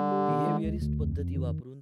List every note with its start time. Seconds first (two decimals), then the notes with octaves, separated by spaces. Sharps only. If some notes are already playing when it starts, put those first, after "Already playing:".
Already playing: D3 G3
0.12 G4
0.29 D#3
0.46 G#3
0.64 D2
0.82 D2
1.00 F2
1.17 F2
1.35 D#3